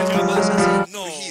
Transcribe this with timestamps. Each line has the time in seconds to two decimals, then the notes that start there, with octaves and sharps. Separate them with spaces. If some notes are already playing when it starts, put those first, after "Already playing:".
Already playing: F#3 G#3
0.14 F3 G3
0.36 F#3 G#3
0.58 F3 G3